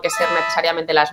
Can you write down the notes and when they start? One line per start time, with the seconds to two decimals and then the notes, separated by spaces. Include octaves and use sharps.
0.05 D#6
0.09 E6
0.13 A5
0.17 E5
0.21 B5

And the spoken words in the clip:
qué ser necesariamente las